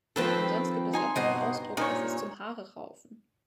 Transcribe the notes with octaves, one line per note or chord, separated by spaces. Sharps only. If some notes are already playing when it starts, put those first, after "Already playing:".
D#3 F3 C4 A4 B4
D#4 G#5 C6
G2 B2 C5 D#5
A#2 D#4 C5 C#5